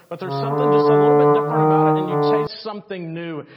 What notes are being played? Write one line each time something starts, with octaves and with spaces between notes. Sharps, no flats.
C#3
D3
D3
D#3
D3